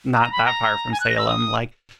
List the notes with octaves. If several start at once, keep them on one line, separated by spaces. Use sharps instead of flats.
A#5
B5
A#5
G#5
F#6
A#6
E6
D#6